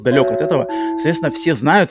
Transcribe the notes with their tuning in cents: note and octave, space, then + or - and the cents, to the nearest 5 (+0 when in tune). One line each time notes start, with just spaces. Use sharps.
F#4 +0 C#5 +0 E5 +35
E4 +0 A5 +0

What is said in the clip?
далек от этого. Соответственно, все знают,